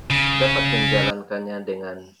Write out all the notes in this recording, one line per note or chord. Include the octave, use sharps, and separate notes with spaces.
C#3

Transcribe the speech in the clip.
dapat menjalankannya dengan